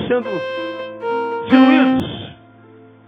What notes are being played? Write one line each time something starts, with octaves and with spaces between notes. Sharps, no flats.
C5
A#4
C4